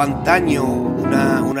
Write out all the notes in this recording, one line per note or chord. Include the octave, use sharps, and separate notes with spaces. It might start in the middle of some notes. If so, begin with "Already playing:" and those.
Already playing: C2 F#2
D2
D3
F#2 B2
E2
B2
E2
F#2 E3
G2 B2
E4
A2 C3
E3
B2 D3 E4